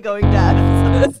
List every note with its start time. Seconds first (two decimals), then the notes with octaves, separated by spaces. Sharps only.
0.22 F#1